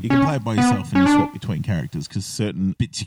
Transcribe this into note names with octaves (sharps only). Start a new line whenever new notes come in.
C#4
B3
C#4
D4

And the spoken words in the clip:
You can play it by yourself, and you swap between characters because certain bits you